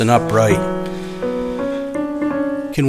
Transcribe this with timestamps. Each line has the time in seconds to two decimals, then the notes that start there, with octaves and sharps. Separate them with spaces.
0.14 E3
0.50 F#3
1.22 B3
1.59 C#4
1.95 D4
2.22 D4
2.31 C#4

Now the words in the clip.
and upright. Can